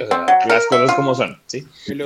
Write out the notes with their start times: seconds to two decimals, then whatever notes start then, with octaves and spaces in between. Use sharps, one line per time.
0.11 C4
0.28 F#3
0.49 A#4
0.72 E5
0.89 F4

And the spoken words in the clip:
O sea, las cosas como son, ¿sí?